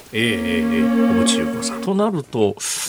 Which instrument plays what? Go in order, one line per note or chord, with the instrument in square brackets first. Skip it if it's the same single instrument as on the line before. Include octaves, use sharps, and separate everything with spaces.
[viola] A#3 C#4